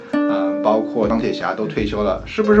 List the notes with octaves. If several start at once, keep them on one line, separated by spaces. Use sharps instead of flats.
D4